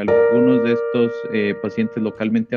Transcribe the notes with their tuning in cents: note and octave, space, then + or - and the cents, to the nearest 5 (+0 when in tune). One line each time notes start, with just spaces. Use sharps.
A#4 +0 D5 +0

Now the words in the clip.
algunos de estos eh, pacientes localmente